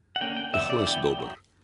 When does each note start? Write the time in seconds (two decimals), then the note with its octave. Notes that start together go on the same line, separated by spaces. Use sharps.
0.16 F#5
0.21 D3 A#3 C#4 G5
0.37 G5
0.54 D3 F#3 B3 E5
0.70 D5
0.86 E3 B3 G5
1.19 F#3